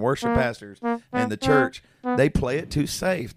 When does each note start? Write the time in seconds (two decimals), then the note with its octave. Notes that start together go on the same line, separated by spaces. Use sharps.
0.23 A#3
0.84 A#3
1.14 B3
1.45 C4
2.05 B3